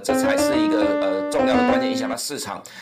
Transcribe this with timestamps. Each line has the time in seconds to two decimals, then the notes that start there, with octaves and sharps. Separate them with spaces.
0.09 C4
0.24 C#4
0.38 D4
0.52 D#4
0.81 D4
1.39 C4
1.54 B3
1.68 C4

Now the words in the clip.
这才是一个呃重要的关键，影响到市场。